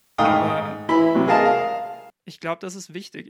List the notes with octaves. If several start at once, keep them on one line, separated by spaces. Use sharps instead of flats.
G#2 D#3 A3 F5 G5 D#6
G#2
E3 E4 B5
C3 F#3
G#4 A#4 D#5 F5 A5
F5